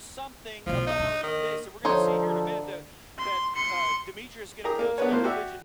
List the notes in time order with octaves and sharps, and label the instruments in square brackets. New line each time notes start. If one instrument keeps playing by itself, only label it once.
[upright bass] B1 E2 [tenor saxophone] F3
[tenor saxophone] D#4
[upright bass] A#3 D4
[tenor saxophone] D#3
[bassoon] D3 [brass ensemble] F3 [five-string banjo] D#4 C5 C#5 [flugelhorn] A4
[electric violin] C6
C6 C#7
[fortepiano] G4 G#4 A#4 A#5 D#6
A#3
B3 D4 A#4 B4 C#5
B2 E3 A3 A#3 C5 C6
F#4 G4 D5 E5